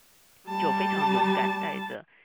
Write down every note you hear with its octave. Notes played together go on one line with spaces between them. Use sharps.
G3 A5